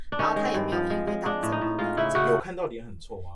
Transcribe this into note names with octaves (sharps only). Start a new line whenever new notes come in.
D4
D#3 C#4
G#3
C4
G2
F3
G#3
G#3
G#3 D4
A2
D#4
A2
G#3 F4
C#3 E4
C#3 F#4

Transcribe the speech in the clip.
然后他也没有意会到怎么了。结果有看到脸很臭吗？